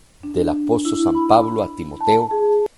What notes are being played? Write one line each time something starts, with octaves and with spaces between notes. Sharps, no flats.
D4
E4
B5
A5
G#4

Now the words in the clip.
del apóstol San Pablo a Timoteo,